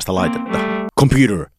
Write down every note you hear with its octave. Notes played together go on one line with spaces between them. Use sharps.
A#3 C4
G3 A3